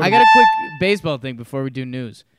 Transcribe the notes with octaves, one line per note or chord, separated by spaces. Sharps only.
A5